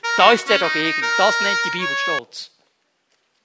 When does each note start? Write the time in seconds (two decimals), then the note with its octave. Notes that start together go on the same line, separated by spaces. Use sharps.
0.04 A#4
0.19 F#4
0.48 C#4
0.63 D#4
0.83 D#4
1.02 A#4
1.81 C#5